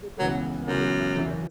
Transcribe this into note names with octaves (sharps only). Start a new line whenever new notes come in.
C#2 C#3 E3 F#3 B3
C#2 F#2 C#3 E3 B3
F#1 E2 E3 C#4 E4